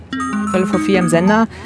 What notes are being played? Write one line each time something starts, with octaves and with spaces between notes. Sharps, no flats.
C4
D#6
G#3
E6
G#3
D#4 D#6
A#3
D#6
F3
A5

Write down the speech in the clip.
Viertel vor vier im Sender,